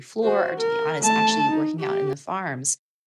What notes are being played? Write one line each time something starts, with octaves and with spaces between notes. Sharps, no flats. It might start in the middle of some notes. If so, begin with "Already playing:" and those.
F#4 C5
A#4
A3 A5
D#4
G4